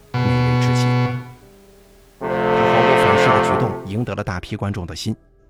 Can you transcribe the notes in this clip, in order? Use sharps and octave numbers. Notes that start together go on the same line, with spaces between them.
B2
D2 C3 F3 A3